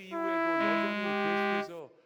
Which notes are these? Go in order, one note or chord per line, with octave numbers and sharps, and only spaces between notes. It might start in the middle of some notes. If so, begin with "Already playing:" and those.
E4
G#3
G4